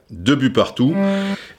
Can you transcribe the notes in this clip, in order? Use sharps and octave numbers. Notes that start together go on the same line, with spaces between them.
G3